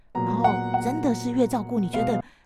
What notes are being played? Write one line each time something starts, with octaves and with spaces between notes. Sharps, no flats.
A#2 F#3 B3 A#5
F#5
F#5
B2 G#3 B3 F5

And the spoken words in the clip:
然后真的是越照顾，你觉得